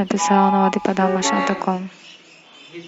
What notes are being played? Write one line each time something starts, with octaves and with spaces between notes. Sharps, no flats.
G#5 B5 D6
F#4 G4 C#5
C#4 A4 F5 A5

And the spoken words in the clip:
написал на Одипадама Шатаку.